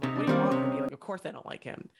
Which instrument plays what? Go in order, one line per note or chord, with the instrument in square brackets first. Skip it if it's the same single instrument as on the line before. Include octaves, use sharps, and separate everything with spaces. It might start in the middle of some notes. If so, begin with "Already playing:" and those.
[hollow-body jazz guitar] C3 [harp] D#4
[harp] D4
[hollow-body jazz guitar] D#3 G3 A#3 [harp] C4
[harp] C#4
[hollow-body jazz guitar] C3 [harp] D#4